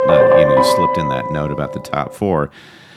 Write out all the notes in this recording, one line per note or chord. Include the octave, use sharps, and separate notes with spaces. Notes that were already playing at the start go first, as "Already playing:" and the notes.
Already playing: C5
D5
C5
D5
B5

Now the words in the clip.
Uh, you know, you slipped in that note about the top four.